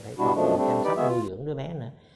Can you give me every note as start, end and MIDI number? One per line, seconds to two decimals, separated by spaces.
0.19 0.33 47
0.19 0.33 55
0.19 0.33 62
0.19 0.33 64
0.19 0.33 66
0.35 0.56 42
0.35 0.56 47
0.35 0.56 53
0.35 0.56 56
0.35 0.56 57
0.35 0.56 62
0.56 0.82 55
0.56 0.82 57
0.56 0.82 60
0.56 0.82 62
0.84 0.93 63
0.84 0.93 67
0.84 0.93 71
0.84 0.93 74
0.97 1.08 56
0.97 1.08 59
0.97 1.08 66
0.97 1.08 68
0.97 1.08 76
1.08 1.21 65